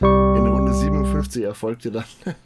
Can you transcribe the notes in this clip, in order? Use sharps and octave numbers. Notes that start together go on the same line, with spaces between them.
C2 G3 C#6